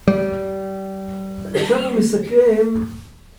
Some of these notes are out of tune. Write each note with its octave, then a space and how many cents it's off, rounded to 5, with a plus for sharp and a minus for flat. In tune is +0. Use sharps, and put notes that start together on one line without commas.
G3 -25